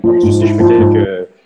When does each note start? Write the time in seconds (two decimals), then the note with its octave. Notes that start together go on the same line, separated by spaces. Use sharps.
0.04 F3
0.23 G#2
0.41 E4
0.60 F3
0.78 G#2